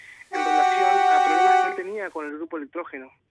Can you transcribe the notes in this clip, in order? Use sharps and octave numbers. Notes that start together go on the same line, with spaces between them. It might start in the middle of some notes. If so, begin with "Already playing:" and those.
F#4 G4 F#5 G5